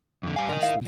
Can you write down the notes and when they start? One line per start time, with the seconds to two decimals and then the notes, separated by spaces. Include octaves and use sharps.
0.23 F2 D3
0.36 G3 F5 G#5
0.49 A#4 D#5
0.62 E4 F5